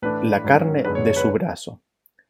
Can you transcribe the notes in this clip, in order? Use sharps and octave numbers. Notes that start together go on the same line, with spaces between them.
A2 E3 A3 D4 B4
G#2 F#3 C#4
F#2 D3 G#3 B3 D4 B4
C#5
C#5
B4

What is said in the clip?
la carne de su brazo.